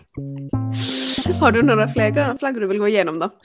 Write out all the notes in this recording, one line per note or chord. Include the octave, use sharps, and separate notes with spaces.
C#3
A2 C4
C4
F#2 A#3
C#3
A2 C#4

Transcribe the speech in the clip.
har du några fler gröna flaggor du vill gå igenom då?